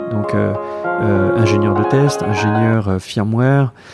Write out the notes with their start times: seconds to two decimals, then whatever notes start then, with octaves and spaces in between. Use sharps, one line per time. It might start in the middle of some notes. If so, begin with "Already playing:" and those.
Already playing: C#4 F4 C#5 D#5
0.24 G#3
0.55 G#3
0.84 F3 F5
1.15 C#4
1.45 G#3
1.75 G#3 F#5
1.84 G#5
1.92 F#5
2.00 G#5
2.07 G#3 F#5
2.15 G#5
2.23 F#5
2.31 G#5
2.37 D#4 F#5
2.47 G#5
2.55 F#5